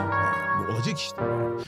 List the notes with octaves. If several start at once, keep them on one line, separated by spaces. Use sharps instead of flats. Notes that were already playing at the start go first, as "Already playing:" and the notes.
Already playing: G2 E3 G3 A#4
C#5
C#5
A#2 G3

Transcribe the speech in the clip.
yani bu olacak iş değil yani.